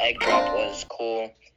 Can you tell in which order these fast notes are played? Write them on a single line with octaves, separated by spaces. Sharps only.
A#4 D4 F4 C4